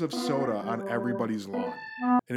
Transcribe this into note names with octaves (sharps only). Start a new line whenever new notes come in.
B3 F4
G3
B3 B4
A5
B3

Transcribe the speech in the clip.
of soda on everybody's lawn, and